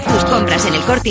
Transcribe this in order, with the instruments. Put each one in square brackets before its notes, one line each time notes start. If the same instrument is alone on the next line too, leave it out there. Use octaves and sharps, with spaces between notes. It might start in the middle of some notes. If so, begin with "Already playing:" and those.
[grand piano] C2 F#2 F3